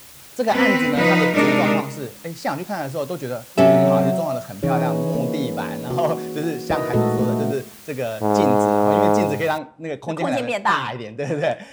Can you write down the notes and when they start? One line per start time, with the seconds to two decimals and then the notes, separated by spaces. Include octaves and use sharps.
0.52 B3 C4 B4
0.96 F3 D#4 B4
1.34 C3 G#3 D4 D#4 A#4
3.58 C3 F#3 C#4 A4 E5
4.63 E3 C#4 D#4 G#4 C#5
5.14 A#3
5.90 F#4
6.70 D#4 E4 A#4 B4 D#5
6.93 A#2 G#3 A3 F#4 A4 D#5
7.19 A3
8.23 G#2